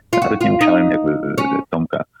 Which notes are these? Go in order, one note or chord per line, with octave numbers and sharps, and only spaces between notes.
F4
F#4
F4
D#4
C#4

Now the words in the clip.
nawet nie musiałem jakby e, Tomka,